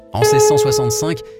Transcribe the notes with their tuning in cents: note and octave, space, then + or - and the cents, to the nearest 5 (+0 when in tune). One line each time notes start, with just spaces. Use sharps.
G#4 +40